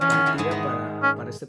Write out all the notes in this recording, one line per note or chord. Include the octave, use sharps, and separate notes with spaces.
E2 E3 C#4
D#3
E2 E3
G#2 G#3
D#3 D#4
C#4